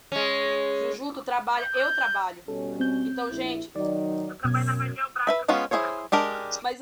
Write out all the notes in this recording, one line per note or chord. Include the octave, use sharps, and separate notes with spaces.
G#3 C#4
G6
B2 G3 C#4 A4
C4 G6
A#1 E4
D#3 F#3 D#4 D5
F#2 B2 G#6
B4 E5 B5
G#3 B3 C#4 F4
E4 F#4 G#4 C5 C#5
G#3 D4 G4 A#4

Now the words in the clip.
Juju, tu trabalha? Eu trabalho. Então, gente. Eu trabalho na Radial Braz, professora. Mas